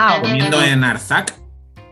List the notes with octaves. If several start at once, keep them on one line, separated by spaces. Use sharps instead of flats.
G3
A3
G3
E3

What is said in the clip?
comiendo en Arzac,